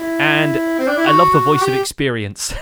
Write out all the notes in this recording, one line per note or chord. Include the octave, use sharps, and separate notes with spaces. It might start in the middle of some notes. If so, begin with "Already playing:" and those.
Already playing: E4
C4
D4
E4
F#4
F#4
F#4
G4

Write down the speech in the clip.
And I love the voice of experience.